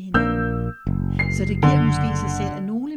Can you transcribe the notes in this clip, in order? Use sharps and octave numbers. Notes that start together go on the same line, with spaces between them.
A#1 A#3 D4 E6 G6
F#1
C7
D3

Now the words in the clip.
hinanden. Så det giver måske sig selv, at nogle